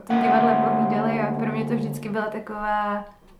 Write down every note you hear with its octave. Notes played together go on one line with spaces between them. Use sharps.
D2 A#3 A#4 F#5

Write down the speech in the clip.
tom divadle povídali a pro mě to vždycky byla taková,